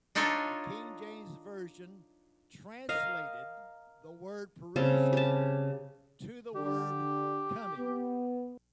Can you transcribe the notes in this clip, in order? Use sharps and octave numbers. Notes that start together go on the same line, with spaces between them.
D4 D#4 F4 A4 C#5
A#4 D#5 F5
C#3 G3 C4 A5
G4 A5
D3 G4
B3